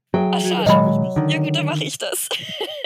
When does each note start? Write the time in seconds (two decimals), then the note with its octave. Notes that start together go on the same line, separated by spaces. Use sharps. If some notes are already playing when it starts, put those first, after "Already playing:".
0.14 F#3 G#4 E5 G5
0.66 A#2 D#3 F#3 G#3 D#5 B5
1.16 D3 D#3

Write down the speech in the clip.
Ach, nee, schade. das schaffe ich nicht. Ja gut, dann mache ich das.